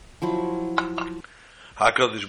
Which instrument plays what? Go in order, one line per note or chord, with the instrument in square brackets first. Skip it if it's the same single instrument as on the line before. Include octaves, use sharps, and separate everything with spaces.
[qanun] F3 F#3 E4